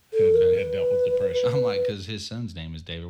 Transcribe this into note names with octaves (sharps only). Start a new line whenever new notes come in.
A4
A#4
B4